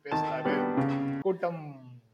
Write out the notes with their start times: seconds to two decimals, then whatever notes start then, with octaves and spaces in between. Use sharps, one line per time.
0.12 D#3 A5
0.45 G3 B3 D4
0.77 C#3